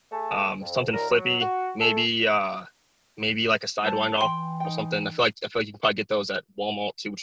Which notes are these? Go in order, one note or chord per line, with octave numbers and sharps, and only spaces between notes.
A3 G#4 A5
F2
D#2 A#2 A#4
F#3
F#4
A3 G#4 A4
G3 A4 C5 A5
E3 G5 C6
D#4 G5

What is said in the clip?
um, something flippy, maybe uh, maybe like a sidewinder or something. I feel like I feel like you can probably get those at Walmart too, which